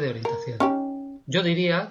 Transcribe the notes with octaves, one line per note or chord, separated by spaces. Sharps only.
A#4
C#4 D#4 G4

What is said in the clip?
de orientación. Yo diría